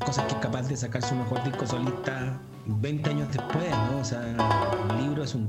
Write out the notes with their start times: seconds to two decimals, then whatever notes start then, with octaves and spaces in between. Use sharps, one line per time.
0.01 B3
0.19 A3 C#4
1.03 B3
1.36 B3
1.53 G3
1.70 E3
1.86 F#3
2.04 G3
3.04 A3
3.38 B3
3.50 A3 C#4
3.72 C#4 E4
4.39 C#4 E4
4.51 C#4 E4
4.62 G3
4.73 F#3
4.90 E3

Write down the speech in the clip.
cosas que es capaz de sacar su mejor disco solista 20 años después, ¿no? O sea, libro es un